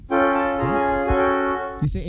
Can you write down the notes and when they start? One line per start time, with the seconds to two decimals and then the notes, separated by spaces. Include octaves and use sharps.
0.11 C#4 F4 A4 G5
0.35 A5
0.59 C#4 F4 G#4 A#5
0.74 G#5
1.07 C#4 F#4 A4 G#5
1.18 G5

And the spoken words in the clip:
¿Mm? Dice,